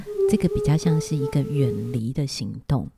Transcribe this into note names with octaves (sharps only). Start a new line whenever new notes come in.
G#4
G4
G#4
A4
A4
G#4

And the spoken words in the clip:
这个比较像是一个远离的行动。